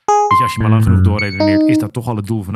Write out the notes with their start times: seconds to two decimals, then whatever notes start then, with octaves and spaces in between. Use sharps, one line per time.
0.08 G#4
0.31 C6
0.61 A2
0.87 F#2
1.19 C#7
1.40 D#4